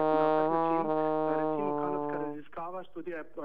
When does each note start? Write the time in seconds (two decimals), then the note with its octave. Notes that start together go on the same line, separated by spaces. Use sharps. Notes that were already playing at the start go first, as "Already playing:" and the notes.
Already playing: D#3
0.49 E3
0.84 D#3
1.57 D3